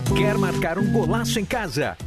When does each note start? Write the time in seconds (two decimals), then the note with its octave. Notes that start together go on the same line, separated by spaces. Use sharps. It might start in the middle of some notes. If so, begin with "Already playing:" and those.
0.09 D3 G3 B3 G4 B5
0.78 C#3 A#3 G#6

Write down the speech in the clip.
Quer marcar um golaço em casa?